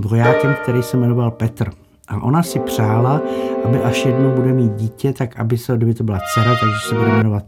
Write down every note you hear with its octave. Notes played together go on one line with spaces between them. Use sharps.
D4 A#4 D#5
A3 B3 C4 G4
D#5 F5
E3 A#3 F#4 A#4